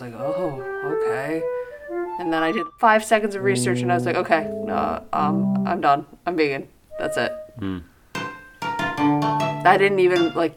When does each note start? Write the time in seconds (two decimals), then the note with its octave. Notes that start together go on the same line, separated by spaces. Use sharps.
0.18 C#5
0.56 G4
0.88 A4
1.21 E5
1.37 B4
1.71 D5
1.89 F4
2.05 A5
2.20 G#5
2.35 D6
3.39 B2
4.34 G#2 G#3 C4 A4 E5
5.16 C3 G3
6.92 D#5
8.15 C5
8.62 A#4
8.79 F4
8.97 D3
9.22 A3
9.40 E5
10.16 F5